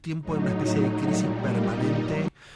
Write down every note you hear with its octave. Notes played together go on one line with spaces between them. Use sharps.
A2 F#3 D#4
A#2 G3
D#4
G2 F#3